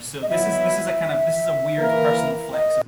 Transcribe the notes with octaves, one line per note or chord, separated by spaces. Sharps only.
D#5
F#3 B3 E4 E5
E3 A#3 E4 A#4
D#5